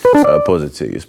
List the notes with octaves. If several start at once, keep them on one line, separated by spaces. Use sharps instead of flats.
B4
D4
D5